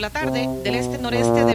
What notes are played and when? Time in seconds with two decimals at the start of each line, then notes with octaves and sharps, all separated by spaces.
0.22 C3
0.66 B2
1.11 A#2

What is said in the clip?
la tarde del este-noreste de